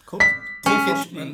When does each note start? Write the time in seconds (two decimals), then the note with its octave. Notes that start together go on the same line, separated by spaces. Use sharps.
0.20 B6
0.66 C#4